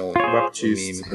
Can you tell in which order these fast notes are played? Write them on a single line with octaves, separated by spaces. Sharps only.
F4 C#5 G#4 C5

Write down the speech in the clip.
O, Baptiste, o mímico.